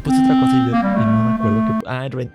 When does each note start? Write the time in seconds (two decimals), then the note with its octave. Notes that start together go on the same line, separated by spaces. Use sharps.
0.07 C4
0.73 A#3
0.83 G3
0.95 A3
1.38 A3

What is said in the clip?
puse otra cosa y, yo, y no me acuerdo qué. Ah,